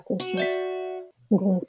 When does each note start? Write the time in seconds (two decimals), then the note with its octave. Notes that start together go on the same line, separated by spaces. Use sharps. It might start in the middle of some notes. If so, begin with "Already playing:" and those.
0.20 F#4
0.37 D5 E5 B6